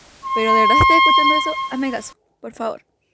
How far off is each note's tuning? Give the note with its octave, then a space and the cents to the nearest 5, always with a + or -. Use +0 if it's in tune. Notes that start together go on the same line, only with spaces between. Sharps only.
C6 +35